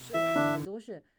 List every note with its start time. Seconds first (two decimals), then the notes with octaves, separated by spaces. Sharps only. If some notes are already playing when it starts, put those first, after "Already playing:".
0.14 E3 E5
0.36 D3 D4